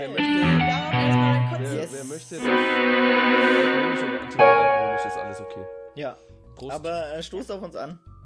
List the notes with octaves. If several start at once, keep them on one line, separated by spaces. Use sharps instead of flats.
D4
E2
F#5
B2
B3 C4 D#4 F#4 B4
A#4 C#5 F#5 G#5